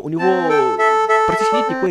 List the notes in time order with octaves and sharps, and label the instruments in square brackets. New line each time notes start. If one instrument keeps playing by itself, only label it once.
[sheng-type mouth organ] C4 A5
A4 G5
A4 E5
A4 E5
E5
A4
D5
C4